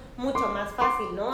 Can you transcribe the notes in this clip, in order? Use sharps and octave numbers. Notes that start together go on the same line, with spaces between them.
C6 D6
C6 D6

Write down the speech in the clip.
mucho más fácil, ¿no?